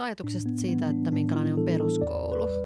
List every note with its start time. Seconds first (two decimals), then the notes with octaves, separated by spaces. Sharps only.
0.23 A2 D4
0.46 B3
0.68 E3 G3 B3
0.91 D4
1.13 A2 D4
1.35 E4
1.57 E3 G3 A4
1.80 A4
2.02 E2 D5
2.32 B4
2.46 G3